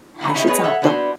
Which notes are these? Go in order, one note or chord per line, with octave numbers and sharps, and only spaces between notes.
E3 A#3 D#4 E4
C#4 D#4 E4 G4
G#3 B3 G#4 B4 C#5 D#5
A4 C#5 E5 F#5
B3 D4 E4 F#4 A#4 C5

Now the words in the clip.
还是躁动，